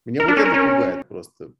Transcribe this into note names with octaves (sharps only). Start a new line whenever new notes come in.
A#4
D4
C#4
A#4
C#4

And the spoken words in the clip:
Меня вот это пугает просто.